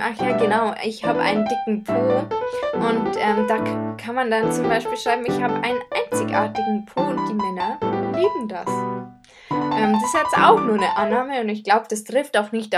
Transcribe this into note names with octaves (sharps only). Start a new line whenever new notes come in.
B2 G3 B3 D4 G5
E5
D5
E5
E3 B3 D4 D5
B4
D5
E5
G5
A2 G3 D4 E5
D5
A4
B4
B4
D5
E3 G3 B3 A4
A4
A4
G4
A4
A4
B4
A2 A3 D4
E3 B3 D4 A4
G4
A4
A4
D3 G3 B3 D4 G4
A4
B4
D5
A2 A3 D4 B4
D5
G5
E3 G3 D4 A5
B5
B5
A5
A2 G3 B3 A4
G4
G4
E5
B5
B2 G3 B3 B5
D3 B3 D4 B5
B5
A5
G5
A5
B5
D6
B5
E3 G3 D4 D6
D6
B5
A5
E5
B4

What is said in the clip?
Ach ja, genau, ich habe einen dicken Po. Und ähm, da kann man dann zum Beispiel schreiben, ich habe einen einzigartigen Po und die Männer lieben das. Ähm, das ist jetzt auch nur eine Annahme und ich glaube, das trifft auch nicht